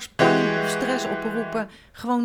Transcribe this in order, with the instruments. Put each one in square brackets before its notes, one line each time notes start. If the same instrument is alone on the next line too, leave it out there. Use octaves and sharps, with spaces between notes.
[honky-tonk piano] E3 G#3 F#4 G4